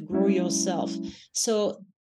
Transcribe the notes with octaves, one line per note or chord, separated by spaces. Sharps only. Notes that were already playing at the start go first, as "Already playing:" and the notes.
F#3 G#3 C#4 E4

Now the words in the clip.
grow yourself. So